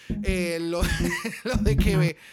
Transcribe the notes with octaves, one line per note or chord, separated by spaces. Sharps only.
G#3
F#3
F3
D#3
F3
G#3
C#3
F#3
F3
D#3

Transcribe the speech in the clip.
Eh, lo, lo de que